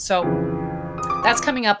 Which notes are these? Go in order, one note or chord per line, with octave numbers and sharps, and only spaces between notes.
F2 C#3 E3
D#6
D6
C#6
D6